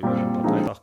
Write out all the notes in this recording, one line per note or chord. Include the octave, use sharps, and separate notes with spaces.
A#2 G3 C4
D3 F3 G#3 C4 D#4